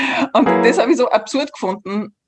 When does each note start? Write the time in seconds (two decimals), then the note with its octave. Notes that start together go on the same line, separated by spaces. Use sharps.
0.46 F#3 A#3 E4 G#4 B4